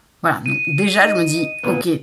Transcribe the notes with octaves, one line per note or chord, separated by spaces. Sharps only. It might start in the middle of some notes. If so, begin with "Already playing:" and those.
D#7
D#4
A#2 B3